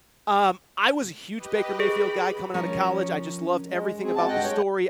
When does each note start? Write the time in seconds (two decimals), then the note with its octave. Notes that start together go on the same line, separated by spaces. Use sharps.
1.35 G4 B4 D#5
1.80 G#4 B5
2.54 F3 C#4 A#4 C#5
3.68 G#3
4.03 C4 G#4
4.15 G#3 B3 F#4 A5
4.28 G2 D#5 F#5 G5
4.44 C#5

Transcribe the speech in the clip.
Um, I was a huge Baker Mayfield guy coming out of college. I just loved everything about the story.